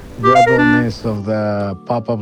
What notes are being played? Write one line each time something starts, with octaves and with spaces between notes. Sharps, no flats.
G4
F5
A#4
D4